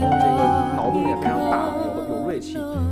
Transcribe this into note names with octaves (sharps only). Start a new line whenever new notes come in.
D3 G5
F#5
G5
G#5
F#2 G5
F#3 G#5
A#5
B3 F#5
F5
D4
D4